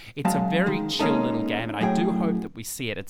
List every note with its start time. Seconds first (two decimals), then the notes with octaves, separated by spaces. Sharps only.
0.25 F#2 G#3 F5 A5
0.66 D#3 G#3
0.99 G#3 A#3 C#4 D#4 A4
1.81 F#2 A2 G#4 G5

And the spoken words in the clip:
it's a very chill little game, and I do hope that we see it at